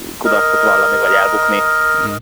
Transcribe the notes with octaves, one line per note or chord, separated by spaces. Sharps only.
A#4 D#5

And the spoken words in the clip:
kudarcot vallani, vagy elbukni, mm.